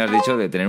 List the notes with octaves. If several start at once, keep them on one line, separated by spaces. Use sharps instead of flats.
B3
G#4
C5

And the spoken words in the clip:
has dicho, de tener